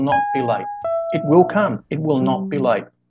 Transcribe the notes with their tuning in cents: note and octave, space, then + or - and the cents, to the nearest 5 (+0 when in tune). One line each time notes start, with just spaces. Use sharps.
G#5 -20
E5 +15
G3 -30